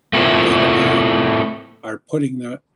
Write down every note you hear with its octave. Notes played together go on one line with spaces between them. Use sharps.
A3 C4 E4 F4 A#4 C5